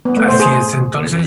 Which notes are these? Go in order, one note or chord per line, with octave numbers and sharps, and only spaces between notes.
B3
A3
C5
G#4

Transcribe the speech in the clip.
Así es, entonces...